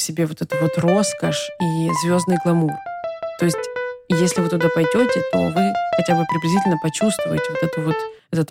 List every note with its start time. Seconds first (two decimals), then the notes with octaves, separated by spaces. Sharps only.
0.52 C5
0.88 D5
1.24 D5
1.60 A5
1.89 C6
1.96 B5
2.32 G5
2.69 G5
2.86 F5
3.04 E5
3.23 E5
3.40 C5
3.54 A4
3.58 B4
3.76 B4
4.12 B4
4.36 A4
4.60 B4
4.84 B4
4.99 B4
5.09 C5
5.33 E5
5.56 F5
5.75 F5
5.93 E5
6.10 G5
6.29 B5
6.57 G5
6.65 A5
7.01 E5
7.19 D5
7.37 B4
7.55 C5
7.73 B4
7.91 A4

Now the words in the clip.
себе вот эту вот роскошь и звездный гламур. То есть если вы туда пойдете, то вы хотя бы приблизительно почувствуете вот эту вот, этот